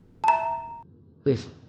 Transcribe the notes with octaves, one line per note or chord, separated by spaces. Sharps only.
A5
E5 A#5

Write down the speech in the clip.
pues,